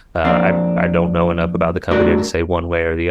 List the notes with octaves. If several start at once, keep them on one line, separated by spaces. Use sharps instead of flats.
F2 A#3 C4 D4
G2 A3 D4 F#4 A#4 D5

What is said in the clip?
Uh, I I don't know enough about the company to say one way or the